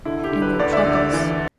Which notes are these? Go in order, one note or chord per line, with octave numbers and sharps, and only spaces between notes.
D3 E4
G4
D3
B4
D2 D5
E5
D5
D2
D5
E3